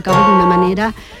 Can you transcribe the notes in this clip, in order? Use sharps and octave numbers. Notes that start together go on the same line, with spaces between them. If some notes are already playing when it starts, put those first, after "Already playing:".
F3 A#4 C#5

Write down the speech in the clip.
cabo de una manera